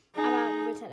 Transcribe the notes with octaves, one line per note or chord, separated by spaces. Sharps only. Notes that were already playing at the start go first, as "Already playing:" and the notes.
D#4 G#4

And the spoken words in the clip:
Aber du willst halt